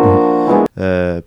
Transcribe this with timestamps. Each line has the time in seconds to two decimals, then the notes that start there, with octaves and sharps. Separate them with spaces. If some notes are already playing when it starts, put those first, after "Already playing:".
Already playing: F3 A#3 D4 F#4
0.47 E3 G#3 B3